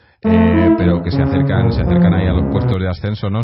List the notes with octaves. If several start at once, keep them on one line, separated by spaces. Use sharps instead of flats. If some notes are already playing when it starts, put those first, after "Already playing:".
A3
E4
F2
C#3
A#2
C2
F3
E2
C#2
B2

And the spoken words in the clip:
eh, pero que se acercan, se acercan ahí a los puestos de ascenso, ¿no?